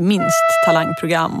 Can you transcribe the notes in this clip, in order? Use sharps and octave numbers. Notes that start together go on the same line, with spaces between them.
E5